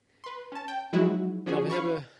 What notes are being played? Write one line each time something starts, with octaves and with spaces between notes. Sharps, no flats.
B4 C6
C#4 A5
G5
F3 F#3 G#3 D#4 E4 F#4
F3 C#4 D4 F#4 G#4
C#5 F5 B5 C#6